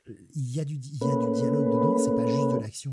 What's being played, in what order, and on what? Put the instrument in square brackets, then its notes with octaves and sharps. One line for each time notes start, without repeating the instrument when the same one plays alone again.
[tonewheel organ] A3 A#3 C#4 B4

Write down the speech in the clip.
il y a du il y a du dialogue dedans c'est pas juste de l'action